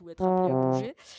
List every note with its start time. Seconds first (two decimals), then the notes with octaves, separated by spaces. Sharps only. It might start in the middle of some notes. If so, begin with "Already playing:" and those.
0.20 F#3
0.48 C3